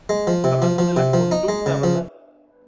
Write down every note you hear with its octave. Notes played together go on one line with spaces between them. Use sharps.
G#3
F3
C3
F3
F3
C3
F3
D#4
G#3
C#3
F3